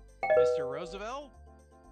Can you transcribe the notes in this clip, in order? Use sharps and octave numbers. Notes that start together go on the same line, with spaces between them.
G5
D#5
B4